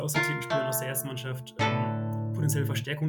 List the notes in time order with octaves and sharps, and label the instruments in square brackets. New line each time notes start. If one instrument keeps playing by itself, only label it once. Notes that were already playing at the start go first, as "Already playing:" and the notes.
[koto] F4 A#4
A3
[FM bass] A2 [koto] D3 A4 B4